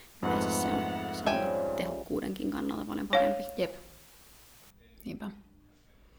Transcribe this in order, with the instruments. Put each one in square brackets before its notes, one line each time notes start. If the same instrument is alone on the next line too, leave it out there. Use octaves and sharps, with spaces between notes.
[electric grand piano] F2 G#2 B4 [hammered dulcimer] A3 [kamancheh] B3 F#5
[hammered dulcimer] C#3 F3 G3 [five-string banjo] E5 G5 G#5
[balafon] C#5 F5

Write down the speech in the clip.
yleensä se on, se on niin tehokkuudenkin kannalta paljon parempi. Jep. Niinpä.